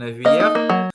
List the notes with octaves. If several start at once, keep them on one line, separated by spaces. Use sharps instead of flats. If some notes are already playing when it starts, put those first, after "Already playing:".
A#3 D#5
D#4
A#3
F#3